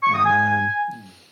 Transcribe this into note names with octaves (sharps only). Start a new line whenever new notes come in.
C#6
D#6
G#5